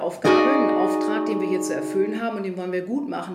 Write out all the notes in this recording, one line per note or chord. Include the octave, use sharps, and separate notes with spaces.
D#4 F#4 G#4 D5 D#5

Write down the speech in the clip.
Aufgabe, ein Auftrag, den wir hier zu erfüllen haben und den wollen wir gut machen.